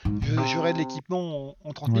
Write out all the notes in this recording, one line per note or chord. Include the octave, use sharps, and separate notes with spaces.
G#2
A#2
C3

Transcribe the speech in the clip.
je, je raid l'équipement en, en 30 Ouais.